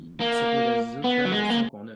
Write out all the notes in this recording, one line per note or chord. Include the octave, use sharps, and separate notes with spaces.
A#3
B3
F#3
G#3
A#3